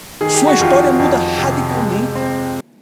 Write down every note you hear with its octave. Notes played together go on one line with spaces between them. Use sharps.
D#3 G#4
G4
F#4
F2 F4 G4
F2
C3
G#3
C4